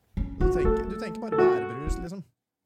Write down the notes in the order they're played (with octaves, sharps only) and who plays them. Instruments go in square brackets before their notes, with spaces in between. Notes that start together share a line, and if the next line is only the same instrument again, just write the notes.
[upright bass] C#4
[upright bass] B3 [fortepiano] F#4
[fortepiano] F#4
[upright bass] A3 [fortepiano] A4
[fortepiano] A4
F#4
[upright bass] E4